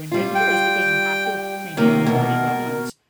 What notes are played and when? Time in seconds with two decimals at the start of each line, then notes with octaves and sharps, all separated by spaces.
0.12 G3 F4
0.35 G5
1.77 C3 D#3 A#3 A#4
2.06 B2